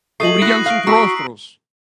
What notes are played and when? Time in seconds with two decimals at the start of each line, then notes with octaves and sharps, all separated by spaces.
0.20 A3 G#4 D#5 C#6 D#6 C7 D#7 F#7
0.42 E4 F#4 F#6 A#6
0.66 F5 C7 D7
0.87 F#4 A#5 E6 B6 D7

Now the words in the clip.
cubrían sus rostros,